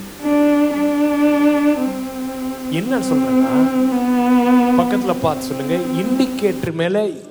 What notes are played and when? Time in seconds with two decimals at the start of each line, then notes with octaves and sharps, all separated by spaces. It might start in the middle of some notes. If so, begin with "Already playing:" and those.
0.22 D4
0.74 D4
1.80 C4
2.85 C4
3.91 B3
4.96 C4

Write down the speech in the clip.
என்ன சொல்றேன்னா பக்கத்துல பார்த்து சொல்லுங்க. இண்டிகேட்டர் மேல